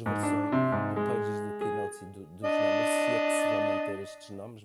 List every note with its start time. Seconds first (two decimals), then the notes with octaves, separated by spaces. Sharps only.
0.06 G#2
0.23 D4
0.52 C3
0.72 G#2
0.96 G#3
1.61 G#4
2.45 D4 D#5